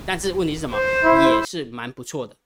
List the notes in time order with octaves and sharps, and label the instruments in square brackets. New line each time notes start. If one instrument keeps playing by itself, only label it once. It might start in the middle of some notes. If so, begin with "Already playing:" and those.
[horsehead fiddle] C5
[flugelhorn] E4